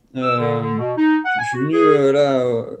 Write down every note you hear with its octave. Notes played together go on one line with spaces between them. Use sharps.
E6
D3
D3
B2
D#4
F#5
G#5
F#4
G#4